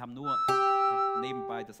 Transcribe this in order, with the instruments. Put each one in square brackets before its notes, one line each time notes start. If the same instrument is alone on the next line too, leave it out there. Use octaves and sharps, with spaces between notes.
[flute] E6
[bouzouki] G4